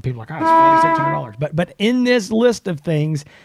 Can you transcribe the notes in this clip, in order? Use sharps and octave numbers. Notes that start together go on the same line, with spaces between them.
E4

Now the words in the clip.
People are like, oh, it's forty six hundred dollars. But but in this list of things,